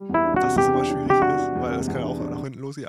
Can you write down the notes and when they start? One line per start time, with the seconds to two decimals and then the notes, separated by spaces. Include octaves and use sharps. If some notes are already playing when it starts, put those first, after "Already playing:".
Already playing: G3
0.09 E2
0.14 E4
0.25 D4
0.36 F#4
0.42 C3
0.58 E2 G4
0.74 D4
0.90 D4
1.07 C3 G4
1.22 D4 F#4
1.39 D4
1.55 E2
1.71 C3
1.87 E2
2.04 D4
2.20 D4